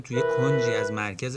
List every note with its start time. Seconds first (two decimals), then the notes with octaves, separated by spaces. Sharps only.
0.14 E3 A#4 B4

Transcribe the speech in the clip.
توی کنجی از مرکز